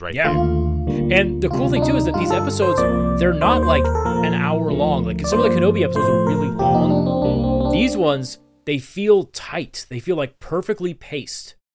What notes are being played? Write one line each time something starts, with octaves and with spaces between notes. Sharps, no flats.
D#2 D3 A3 F4
D2 D3 G3 A#3
D2 C3 G3 F4
D4
D#4
G2 D3 G3 F4
A4
C5
C2 C3 F3 A#3 D5
D#2 D#3 G3 A#3 C5
C5
A#4
A4
A#2 F3 A#3 A#4
D2 D3 F3 A3
D5
G2 F3 A#3 C5
A2 F3 A3 C5
A#4
F2 C3 F3 A#3 G4
D#4
D4
C4
C2 C3 G3 A#3 D4
C4
C4
D4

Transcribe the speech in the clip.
right Yeah. there." And the cool thing too is that these episodes they're not like an hour long. Like some of the Kenobi episodes were really long. These ones they feel tight. They feel like perfectly paced.